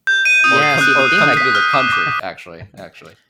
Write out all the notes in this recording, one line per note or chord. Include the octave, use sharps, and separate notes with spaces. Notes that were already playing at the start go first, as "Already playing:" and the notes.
G6
D#7
D#6
C7
F#6
D#6
D#6
B6
F6
D6
D6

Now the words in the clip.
Or, Yeah. come- see, the or thing, comes like, into the country? Actually, actually,